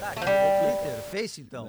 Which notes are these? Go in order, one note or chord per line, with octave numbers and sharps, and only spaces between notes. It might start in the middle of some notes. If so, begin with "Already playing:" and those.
A3
F3
G3